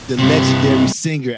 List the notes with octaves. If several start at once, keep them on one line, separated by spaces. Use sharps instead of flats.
G2 C3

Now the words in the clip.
the legendary singer